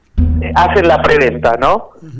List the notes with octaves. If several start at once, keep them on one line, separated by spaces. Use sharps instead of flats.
D#2 B3